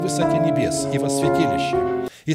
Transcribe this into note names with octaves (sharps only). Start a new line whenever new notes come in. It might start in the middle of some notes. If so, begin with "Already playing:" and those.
Already playing: D3 F4
E4
C#3
F4
C3 F#4